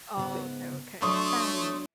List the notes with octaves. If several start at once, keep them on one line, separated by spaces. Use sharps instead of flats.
G#2 C#3 B3
F#3 A3 D4 C#5 C6 C#6 D#6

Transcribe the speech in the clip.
哦，OK OK。但